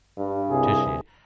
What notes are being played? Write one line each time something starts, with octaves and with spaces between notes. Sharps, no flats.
G2
C2 C3 G#4